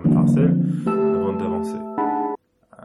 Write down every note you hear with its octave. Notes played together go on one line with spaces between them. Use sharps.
D3 E3 F#3 A#3
D3 F3 C4
A3 G4 B4 E5 A5 E6
D4 D#4 G#4 F#5 A5 B5